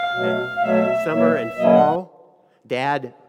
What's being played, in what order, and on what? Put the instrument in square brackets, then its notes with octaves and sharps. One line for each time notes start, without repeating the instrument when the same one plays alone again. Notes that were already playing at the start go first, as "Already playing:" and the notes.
Already playing: [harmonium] F5
B2 F#3 A3
F5
B2 F#3 A3 E5
B2 F#3 A#3
B2 F#3 A#3 D#5
F#5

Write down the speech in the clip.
okay. Summer and fall, Dad